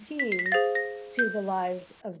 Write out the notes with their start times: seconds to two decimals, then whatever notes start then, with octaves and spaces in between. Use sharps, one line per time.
0.19 B6
0.32 C7
0.39 B6
0.46 A#6
0.52 G#4 C5 F5 A6
0.75 A#6
1.19 G6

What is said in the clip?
teens to the lives of